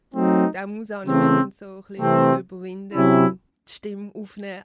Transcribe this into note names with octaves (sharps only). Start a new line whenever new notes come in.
F#3 A3 C4 D#4
C#3 E3 A3 C4
C3 E3 A3 C4
C3 F#3 C#4 E4